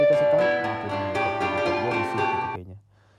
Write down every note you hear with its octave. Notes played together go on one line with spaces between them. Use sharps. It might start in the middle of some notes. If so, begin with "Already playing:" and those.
Already playing: D5
B2
B3 E4
A2
G3 D4 F4
A2 G4
G3 D4 F4 G4
G4
B2 F4
A3 C4 G4
B2 G4